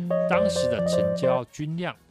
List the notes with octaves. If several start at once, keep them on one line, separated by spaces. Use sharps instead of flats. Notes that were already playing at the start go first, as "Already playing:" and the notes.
Already playing: F3
C#5 D#5
F2 C5 D5
C5 D5
F3 D5
D#5
C5 D5
C5 D5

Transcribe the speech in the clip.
当时的成交均量。